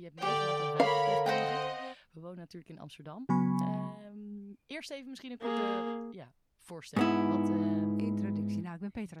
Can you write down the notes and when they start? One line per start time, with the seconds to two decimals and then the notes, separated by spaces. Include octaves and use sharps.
0.22 D3 G4 D5 G5
0.80 A#4 C#5 F5 B5
1.26 C4 C5 D#5 F#5 G5
3.29 C#3 F#3 B3 G#5 B5 C#6
5.41 A#3 G#4
6.96 G#2 B3 E4